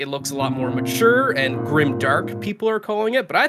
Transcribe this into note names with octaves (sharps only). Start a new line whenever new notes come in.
C#3
C3
A#2
A#2
G#2
A#2
G#2
A#2
G#2
G#2